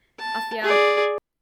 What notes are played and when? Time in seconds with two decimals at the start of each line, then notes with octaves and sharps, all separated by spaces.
0.18 A5
0.63 G#4 D5